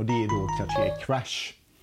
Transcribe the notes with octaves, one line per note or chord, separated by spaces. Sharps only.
A#5
G1 G2 D#3 B5
A#5
G#5
C#5
D5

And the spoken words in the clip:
Och det är då Cartier Crash.